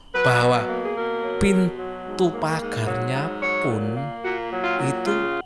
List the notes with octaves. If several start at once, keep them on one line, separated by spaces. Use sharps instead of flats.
F#3 B4
B2
A#3
G#4
B2 A#4
F#3
B2
F#3
G#2
A#3
G#2
F#3
G#2
F#3 C#5
A#2
A#3
A#2 F#4
F#3
F4
A#2
C#3 F4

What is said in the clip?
bahwa pintu pagarnya pun itu